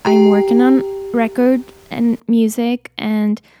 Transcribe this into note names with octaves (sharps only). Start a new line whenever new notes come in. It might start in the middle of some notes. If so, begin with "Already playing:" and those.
G4 G5 A#5